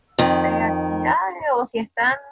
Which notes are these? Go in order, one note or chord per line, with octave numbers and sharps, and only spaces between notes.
F2 D#3